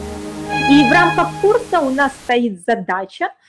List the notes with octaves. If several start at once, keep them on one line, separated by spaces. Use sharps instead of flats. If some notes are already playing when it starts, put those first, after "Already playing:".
Already playing: D#2 D#3 G#3
G#5